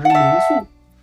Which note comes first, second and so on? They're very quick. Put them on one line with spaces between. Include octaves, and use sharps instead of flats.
F#5 A5 E5